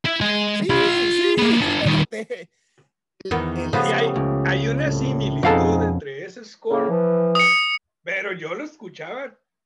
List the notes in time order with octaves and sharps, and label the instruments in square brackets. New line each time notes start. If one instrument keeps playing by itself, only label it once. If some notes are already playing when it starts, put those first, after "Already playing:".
[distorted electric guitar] E4
G#3 G#5
F4 B5
A#3 B3
B3 D4
D#3 G3
[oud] E2 D#3 B3
[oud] C#3 [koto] F3 B3 [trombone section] A3 G4
[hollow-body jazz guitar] C#2
[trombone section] C2 A2
[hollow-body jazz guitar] F2 F5 A5 [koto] B2 A4 [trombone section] C4 D#4 G#4
[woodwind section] A2 C#3 A#3
E3 F3
[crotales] D#6 C#7